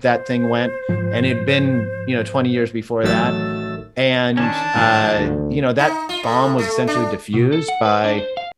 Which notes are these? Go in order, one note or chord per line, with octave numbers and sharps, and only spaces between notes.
C5
G#2 F3
A1 D#3 F#3 A3 E6 A6
D#3 E3 C#4 D4 A5
G#2 D#3 F3
D2
D#4
F4
A2
A3
D4
B2
A4
F#5
B4
D4
C5
F5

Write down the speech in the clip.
that thing went and it'd been you know 20 years before that. And uh, you know that bomb was essentially diffused by